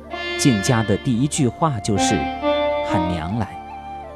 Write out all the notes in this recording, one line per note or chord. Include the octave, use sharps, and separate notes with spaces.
F4
C4
D4
D#4